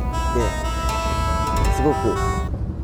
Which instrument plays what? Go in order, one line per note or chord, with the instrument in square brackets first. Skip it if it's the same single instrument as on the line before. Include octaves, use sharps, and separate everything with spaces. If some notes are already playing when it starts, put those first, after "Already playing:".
Already playing: [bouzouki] B3
[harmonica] E4
D#4
E4
[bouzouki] A3
B3
A3
G3
[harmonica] E4
F#4